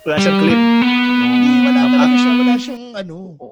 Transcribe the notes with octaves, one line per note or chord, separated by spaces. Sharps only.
G3
A#3
B3